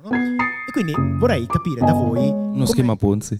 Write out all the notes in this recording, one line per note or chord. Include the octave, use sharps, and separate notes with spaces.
B3 G#6 C7
D#6 A6 C7 C#7
F#1 D#6
D6
G1 D#5 G#5
G#3 C#5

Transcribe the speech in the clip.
No? E quindi vorrei capire da voi... Uno schema Ponzi.